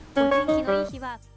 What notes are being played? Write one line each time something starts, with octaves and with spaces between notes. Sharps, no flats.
C#4
C#5
D#4
G3